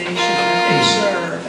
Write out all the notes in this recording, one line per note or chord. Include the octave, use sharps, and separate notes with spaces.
F4 A#4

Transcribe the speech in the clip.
nation that they serve,